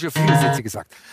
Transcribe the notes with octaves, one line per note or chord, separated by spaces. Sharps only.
D#3
C#3
C#3